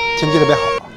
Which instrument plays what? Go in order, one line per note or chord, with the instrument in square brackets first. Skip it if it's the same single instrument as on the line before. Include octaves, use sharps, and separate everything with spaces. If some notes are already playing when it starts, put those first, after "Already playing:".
Already playing: [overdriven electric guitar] A#4
[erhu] C#5